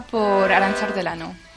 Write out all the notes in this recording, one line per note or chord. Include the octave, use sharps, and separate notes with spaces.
B3 C4 G4 C5 D#5 E5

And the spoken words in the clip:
por Arancha Hortelano.